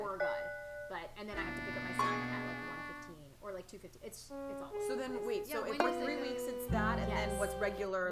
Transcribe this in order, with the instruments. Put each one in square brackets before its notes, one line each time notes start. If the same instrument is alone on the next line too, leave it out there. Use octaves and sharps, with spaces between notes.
[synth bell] D5 F#6
[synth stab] G1 E4 [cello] B2 A#3 [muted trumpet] D4
[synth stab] G#4 D#5 G#5 [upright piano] C#6
[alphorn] C#4
G#4
G#4
[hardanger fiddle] B3 B4 [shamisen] F4
[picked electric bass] B1 F3 A3 [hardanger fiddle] G4 C5